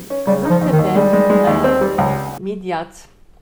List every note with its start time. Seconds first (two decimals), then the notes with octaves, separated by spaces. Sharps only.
0.10 C#4
0.27 C#3 G3
0.45 D#4
0.50 F3
0.61 D#2
0.73 D#3
0.79 D#2
0.95 G3 G#3
1.13 G#3
1.30 G#3
1.47 D#2
1.64 C4
1.81 G3
1.98 C#2